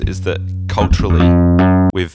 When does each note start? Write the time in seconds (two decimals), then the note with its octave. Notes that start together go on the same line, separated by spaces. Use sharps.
0.03 F#2
0.81 F2
0.91 E2
0.99 F2
1.10 E2
1.20 F2
1.59 F#2